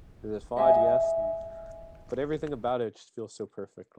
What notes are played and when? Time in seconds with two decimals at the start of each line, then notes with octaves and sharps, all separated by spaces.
0.57 D#5 E5 G#5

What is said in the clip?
Is it flawed? Yes, and but everything about it just feels so perfect.